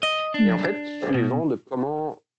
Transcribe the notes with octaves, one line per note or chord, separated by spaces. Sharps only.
D#5
D4
B2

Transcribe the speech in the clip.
Et en fait, suivant, de comment,